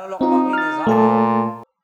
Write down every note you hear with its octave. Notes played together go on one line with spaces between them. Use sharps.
C4 D#4 F4
F6 A6
A#2 A3 A4 A5